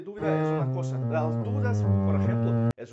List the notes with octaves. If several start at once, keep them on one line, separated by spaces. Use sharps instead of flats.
D#3
C3
A#2
G#2
G2
A#2